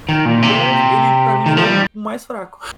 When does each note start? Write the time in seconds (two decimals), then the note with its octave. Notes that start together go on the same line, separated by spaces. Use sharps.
0.09 D#3
0.25 A#2
0.42 C3
1.46 D#3
1.57 F3
1.62 G3